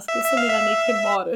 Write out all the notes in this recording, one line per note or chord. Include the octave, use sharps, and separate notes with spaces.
E5
E5
F5
E5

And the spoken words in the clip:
skozi sem imela neke more